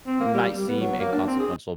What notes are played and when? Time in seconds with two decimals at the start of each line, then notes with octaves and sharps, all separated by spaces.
0.06 C4
0.20 A#3
0.34 G3
0.51 G3
0.68 B3
0.81 F#3
0.99 A#3
1.12 D4
1.27 C4
1.39 G#4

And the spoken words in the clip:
might seem inconsequential,